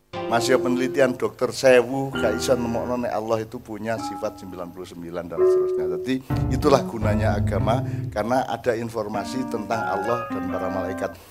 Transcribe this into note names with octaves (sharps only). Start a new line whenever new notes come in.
F3 E4 G4
E2 G4 F6 F#7
D4 G#5 E6
F#4 A4 A#4 D5 E5
G1 C#2 A#2 D3
F#3
G1 D#2 G#2 A3
D1 C3
A#3 D4
F#3 F#5 G#5 F6
C#5 D#6
C4
C4 D5 E5 G5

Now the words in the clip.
Masih penelitian dokter sewu gak iso nemokno Allah itu punya sifat 99 dan seterusnya. Jadi itulah gunanya agama karena ada informasi tentang Allah dan para malaikat.